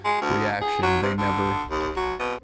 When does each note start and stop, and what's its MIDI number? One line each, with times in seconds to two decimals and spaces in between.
0.05 0.18 56
0.21 0.49 38
0.61 0.78 68
0.82 1.01 54
1.03 1.12 48
1.18 1.62 50
1.70 1.91 39
1.97 2.14 54
2.19 2.34 47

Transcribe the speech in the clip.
reaction. They never